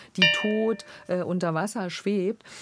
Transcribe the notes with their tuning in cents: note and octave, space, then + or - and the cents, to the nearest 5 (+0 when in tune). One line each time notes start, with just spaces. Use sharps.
D5 +20 A#5 +0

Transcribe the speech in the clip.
die tot äh, unter Wasser schwebt.